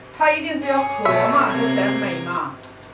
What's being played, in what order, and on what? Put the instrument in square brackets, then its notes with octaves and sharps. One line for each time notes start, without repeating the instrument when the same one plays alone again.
[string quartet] G#4 C#5
[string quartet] B2 A3 [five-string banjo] C#5 E5
[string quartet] C3 A#3 G#6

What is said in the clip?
他一定是要和嘛，他才美嘛，